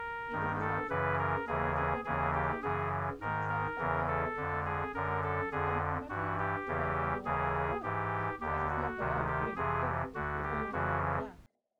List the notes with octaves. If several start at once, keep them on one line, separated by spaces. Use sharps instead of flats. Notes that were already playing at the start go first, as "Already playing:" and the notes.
Already playing: A#4
G2 D#3
A4
F#2 C#3 E3 B4
A#4
D#2 C#3 E3 G#4
G#4
D#2 C#3 E3 G#4
G4
F#2 C#3 E3 G#4
G#2 D#3 A#4
A#4
E2 C#3 E3
A4
F2 D3
G#4
F#2 D3 A#4
A4
F2 D3 G#4
G2 E3 F#4
G4
E2 C#3 E3
D#2 C#3 E3 G#4
G#2 E3 G4
D#2 D3 G4
F#4
D2 C3 D#3
G4
F2 C3 E3 G#4
D2 D3 F#4
G4
F2 C#3 E3 F#4